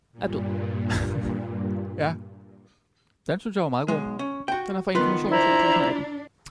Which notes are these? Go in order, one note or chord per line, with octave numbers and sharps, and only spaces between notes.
G2 A#2
B1 G#3
C#4
F#4 G5
D#3 B3 F4 B4
D4 E4 C5 A#5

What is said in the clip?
er død. Ja. Den synes jeg var meget god. Den er fra Information 2018.